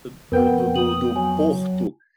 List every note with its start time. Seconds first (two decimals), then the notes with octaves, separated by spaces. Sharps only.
0.32 F2 B3 A#4 B4 F#5 G5
0.76 D#6 F#7
1.16 F#3 G#5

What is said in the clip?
do, do, do, do Porto,